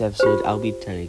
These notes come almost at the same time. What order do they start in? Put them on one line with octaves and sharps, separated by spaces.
C5 G4 F4